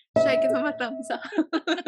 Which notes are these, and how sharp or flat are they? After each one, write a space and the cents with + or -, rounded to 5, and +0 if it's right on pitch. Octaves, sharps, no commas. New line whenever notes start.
E5 -30